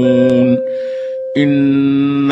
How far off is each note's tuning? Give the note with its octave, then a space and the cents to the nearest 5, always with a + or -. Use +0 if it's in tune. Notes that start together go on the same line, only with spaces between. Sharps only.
C5 +0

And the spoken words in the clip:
إن